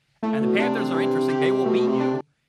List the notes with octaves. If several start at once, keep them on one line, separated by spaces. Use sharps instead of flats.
A2 A3
B2
C3 D4
C3
E3
G4
B2 A3
C3
D4